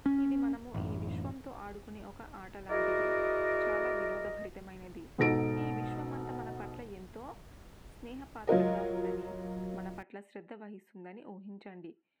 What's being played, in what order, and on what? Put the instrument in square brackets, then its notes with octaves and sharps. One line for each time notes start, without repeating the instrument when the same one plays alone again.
[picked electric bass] C#4
A1 F#2
[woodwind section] E4 F#4 G#4 A#4 D5 D#5
[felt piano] G#2 B2 D#4 A4 A#6 D7
[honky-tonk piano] F#3 F4 A#4 D#5